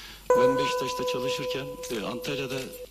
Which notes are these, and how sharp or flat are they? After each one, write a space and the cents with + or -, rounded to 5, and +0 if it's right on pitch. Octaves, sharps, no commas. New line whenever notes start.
B4 +20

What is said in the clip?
ben Beşiktaş'ta çalışırken e, Antalya'da